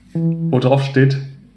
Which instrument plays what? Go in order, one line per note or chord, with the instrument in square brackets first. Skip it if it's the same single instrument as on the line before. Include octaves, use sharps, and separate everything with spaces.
[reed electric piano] E3